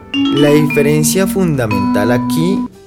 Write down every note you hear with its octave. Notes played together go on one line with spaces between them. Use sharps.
C#4
E4
D4
B3
A#3
B3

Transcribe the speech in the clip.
La diferencia fundamental aquí